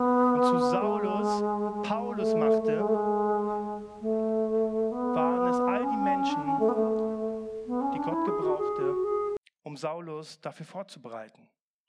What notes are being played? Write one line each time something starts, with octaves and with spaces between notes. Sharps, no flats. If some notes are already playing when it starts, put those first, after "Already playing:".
Already playing: B3
G#3
G#3
A3
A3
G#3
A3
G#3
A3
B3
C#4
D4
C#4
A3
B3
A3
B3
C#4
D4
E4
G#4
F#4
G#4
F#4
G#4